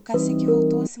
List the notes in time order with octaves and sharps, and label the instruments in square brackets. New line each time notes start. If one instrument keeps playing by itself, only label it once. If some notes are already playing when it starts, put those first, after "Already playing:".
[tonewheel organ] E3 G3 C4 D#4 [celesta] B4
[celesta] A#4